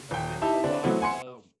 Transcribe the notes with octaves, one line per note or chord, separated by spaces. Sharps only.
D#1 G5
D#4 E4 G4 E5 A5
D3 C4 D4
E3 F#3 A3 B3 C4
F#5 G#5 C6 C#7